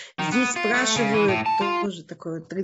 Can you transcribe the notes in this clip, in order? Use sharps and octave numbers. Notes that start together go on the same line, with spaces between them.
D#3
B3
F4
A3
C#3
E3
A2
A5
F4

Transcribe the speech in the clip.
Здесь спрашивают тоже такой